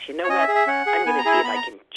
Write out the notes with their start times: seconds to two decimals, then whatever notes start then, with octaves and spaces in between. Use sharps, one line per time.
0.24 C#5
0.29 C#4 D#5
0.42 E5
0.48 G#4
0.55 E5
0.67 C#4 F#5
0.87 G#4
1.06 B3 G#5
1.18 A#5
1.25 E4 G#4 G#5
1.32 A#5
1.44 B3 B5
1.56 A#5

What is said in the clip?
You know what? I'm going to see if I can